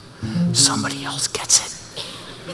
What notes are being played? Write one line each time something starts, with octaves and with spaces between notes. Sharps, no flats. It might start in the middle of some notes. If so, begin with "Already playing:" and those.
A2
F3
A#2
C#3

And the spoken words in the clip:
Somebody else gets it.